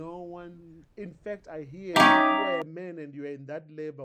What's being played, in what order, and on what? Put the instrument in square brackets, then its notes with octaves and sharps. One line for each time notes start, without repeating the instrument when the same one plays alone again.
[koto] C#4 G4 [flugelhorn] D#4 [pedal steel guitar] E5 A#5 D6